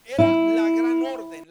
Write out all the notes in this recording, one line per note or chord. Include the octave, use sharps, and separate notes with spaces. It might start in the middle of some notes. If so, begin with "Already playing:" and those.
E4